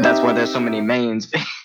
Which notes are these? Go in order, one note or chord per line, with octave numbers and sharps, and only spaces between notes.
C4 D#4 G4 E5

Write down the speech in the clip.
That's why there's so many mains